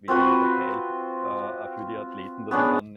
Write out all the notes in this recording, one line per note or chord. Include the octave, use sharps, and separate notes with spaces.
C4 F4 F#4 B4
B3 C#4 D4 G#4